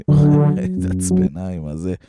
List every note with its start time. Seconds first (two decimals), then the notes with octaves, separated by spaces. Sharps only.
0.08 D3 F#3
0.42 F#3
0.77 F#2
1.11 F#3